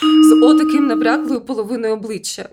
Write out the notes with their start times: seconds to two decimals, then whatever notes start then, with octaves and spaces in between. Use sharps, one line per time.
0.02 D#4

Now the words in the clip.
з отаким набряклою половиною обличчя.